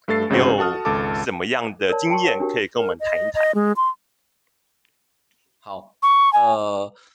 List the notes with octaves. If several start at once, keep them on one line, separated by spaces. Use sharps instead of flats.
G2 A3 A4 A6 C7
A1 G#2 C#3 C4 F#4 C5
F#4 A4 A5 D#6 F6
G#1 C#2 A4 A5 D6
A#4 C#5 D5 A5
G5 A5 C6 C#6
A#4 C#5 F#5
D4 F#4 G4 A#4
A#4
D#5
D#5
G#3
C6
C#6
G#5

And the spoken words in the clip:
有没有什么样的经验可以跟我们谈一谈？好，呃，